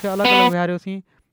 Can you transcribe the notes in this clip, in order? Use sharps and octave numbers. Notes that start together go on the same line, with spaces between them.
B3